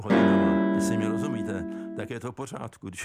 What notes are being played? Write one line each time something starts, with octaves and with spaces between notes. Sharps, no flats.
G3 A#3 C#4 E4 F4